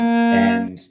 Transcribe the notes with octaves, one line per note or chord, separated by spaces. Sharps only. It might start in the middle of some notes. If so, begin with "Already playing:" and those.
Already playing: A#3